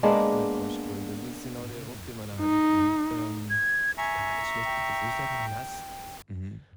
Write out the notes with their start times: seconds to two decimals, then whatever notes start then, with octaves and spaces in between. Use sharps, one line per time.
0.03 G#3 A#3 B3 D4
2.41 D#4
3.50 G#6
3.98 E5 G#5 A#5 C#6
4.65 G5